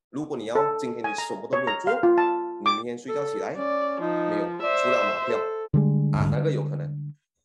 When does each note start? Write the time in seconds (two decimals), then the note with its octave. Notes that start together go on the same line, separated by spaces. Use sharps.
0.55 A4
1.04 G#5
1.18 A#5
1.53 C#5
1.67 A#5
1.87 F5
2.03 F4
2.18 A5
2.66 D6
3.09 A4
3.58 C#4 D5
4.01 F3 D#4
4.63 C5 D5 E5
5.30 A4
5.74 D3 G3 G#3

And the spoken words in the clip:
如果你要今天你什么都没有做，你明天睡觉起来没有，除了马票啊，那个有可能。